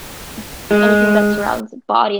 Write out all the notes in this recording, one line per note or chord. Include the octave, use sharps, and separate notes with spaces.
G#3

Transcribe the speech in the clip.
anything that surrounds the body.